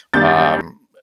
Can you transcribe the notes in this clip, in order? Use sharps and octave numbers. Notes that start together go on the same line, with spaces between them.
F#2 D#3 G3 A#3 D4 G6 A6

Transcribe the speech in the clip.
Um,